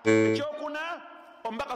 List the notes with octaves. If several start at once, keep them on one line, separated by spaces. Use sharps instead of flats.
A2